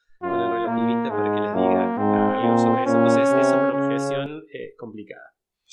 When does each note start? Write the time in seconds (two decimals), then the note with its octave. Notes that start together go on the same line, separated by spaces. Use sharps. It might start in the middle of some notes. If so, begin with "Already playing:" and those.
0.23 F#2 F4
0.66 A#2 A#3
1.10 G#2 G#3
1.54 F#2 A#3
1.98 G#2 C4
2.42 A#2
2.85 A#2 C#4
3.29 C3
3.72 C#3 C#4